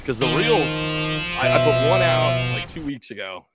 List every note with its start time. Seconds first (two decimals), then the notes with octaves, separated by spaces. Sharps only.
0.22 D#3 F3
1.43 B2 E5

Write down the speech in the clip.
Because the reels, I, I put one out like two weeks ago.